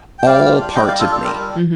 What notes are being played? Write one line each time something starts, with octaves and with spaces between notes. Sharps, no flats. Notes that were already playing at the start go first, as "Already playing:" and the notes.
G5
G3 D5 F5
D4 F4
G3 D#5 G5
D5 F5
D4 F4 A4
A4
G3 G4 A#4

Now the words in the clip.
all parts of me Mhm.